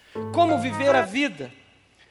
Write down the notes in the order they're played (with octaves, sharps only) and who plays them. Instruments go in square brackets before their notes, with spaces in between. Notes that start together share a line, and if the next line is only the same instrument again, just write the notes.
[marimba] G#2 [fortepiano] A3
[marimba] E3 C5 [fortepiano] F5
[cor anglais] D#4
[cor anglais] E4 [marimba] G4 D5 E5